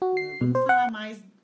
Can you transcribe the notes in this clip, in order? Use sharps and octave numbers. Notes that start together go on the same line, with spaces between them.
F#4
C7
B2
C5
F#5